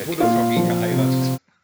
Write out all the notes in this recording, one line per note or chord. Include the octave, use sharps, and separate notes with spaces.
A#2 F4
F3
C3